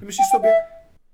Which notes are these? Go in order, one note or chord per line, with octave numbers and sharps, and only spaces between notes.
G5
G5
E5